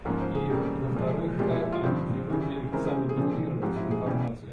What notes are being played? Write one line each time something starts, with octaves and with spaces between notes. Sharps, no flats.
G#2 F3 A#3 C#4
C5
G#4
F2 C#3 G3 A#3 G4
A#2 F3 G#3
A#2 F3 G#3 G4
E4
E4
F4
G2 F3 C4 G4
C#3 E3 G3
C#3 E3 G#3 C4 A#4
G#4
G4
G#4
A#2 F3 C4
G#2 F3 C4 G4
E4
G#4
C#3 E3 G3 G4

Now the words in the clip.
и, во-вторых, э, они привыкли сами генерировать информацию,